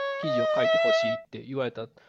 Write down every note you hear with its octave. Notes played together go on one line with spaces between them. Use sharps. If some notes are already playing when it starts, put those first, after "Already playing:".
Already playing: C#5
D#5
E5